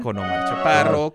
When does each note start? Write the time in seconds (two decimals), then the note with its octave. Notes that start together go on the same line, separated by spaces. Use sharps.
0.20 F#3 C#4 D#5 F#5
0.54 C#5 E5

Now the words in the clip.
Con Omar Chaparro, Claro.